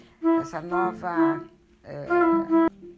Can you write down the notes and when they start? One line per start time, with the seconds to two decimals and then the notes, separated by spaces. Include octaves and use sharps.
0.22 E4
0.69 F4
1.15 E4
2.08 F4
2.21 E4
2.49 E4